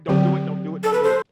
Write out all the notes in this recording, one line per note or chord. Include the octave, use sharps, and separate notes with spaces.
D3 F#3 C4 G4
A4
B4
C5